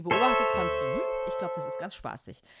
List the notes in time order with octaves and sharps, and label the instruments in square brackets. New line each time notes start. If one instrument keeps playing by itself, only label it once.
[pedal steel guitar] A4 C5 C#5 E5